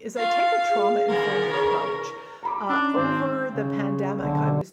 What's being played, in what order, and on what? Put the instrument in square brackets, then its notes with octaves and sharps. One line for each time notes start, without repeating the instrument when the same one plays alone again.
[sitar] A3 F4 [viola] F5
[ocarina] G#4
[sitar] A#2 D3 D#3 [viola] A#4
[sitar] C3 E3 C#5
[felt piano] A#5 B5 D6
[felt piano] C#4 [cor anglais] D4
[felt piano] G#1 [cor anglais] C4
[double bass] C#3
B1 D3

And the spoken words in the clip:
is I take a trauma informed approach. Uh, over the pandemic, I was